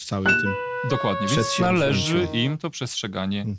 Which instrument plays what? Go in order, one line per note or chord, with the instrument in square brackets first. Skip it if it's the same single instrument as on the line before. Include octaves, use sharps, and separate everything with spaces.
[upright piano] F#6 E7
[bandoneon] B4
C#5
D#3